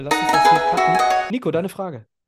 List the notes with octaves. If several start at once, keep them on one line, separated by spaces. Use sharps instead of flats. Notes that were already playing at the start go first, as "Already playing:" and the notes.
D#4 F#5 A#5
A#5
E5 G#5
G#4 B4
E5
F#4 E5
G#5
D#5 F#5
C#5